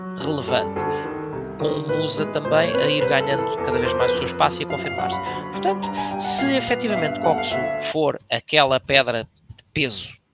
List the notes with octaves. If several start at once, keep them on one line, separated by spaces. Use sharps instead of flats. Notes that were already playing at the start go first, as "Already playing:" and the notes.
Already playing: F#3
F#2
G3 A4
D2 A4
D#3
C2
D#3
A2 B4
G#3
A#2 C5
C#5
C4 B4
C5
C2 B4
A4
E3
A4
E2 A4
A#4
F3 C5
B4
F2
F3
F#2 F5
F5
F#3 F#5
B5
D2 B5
G3
G2 A#5
G#5
G3 G5
F#5
A#2 F5
B3
E5
G2 F5
A3 F#5
F5
D2 E5